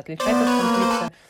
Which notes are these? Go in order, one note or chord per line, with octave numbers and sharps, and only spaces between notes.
B3 C5 D5
B4 C#5
A#3
B4
C5
A4 B4